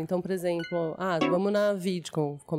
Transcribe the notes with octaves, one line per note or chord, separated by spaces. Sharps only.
F#6 C7
C4 D4 E4 F#4 C#5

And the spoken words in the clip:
Então, por exemplo, ah, vamos na VidCon,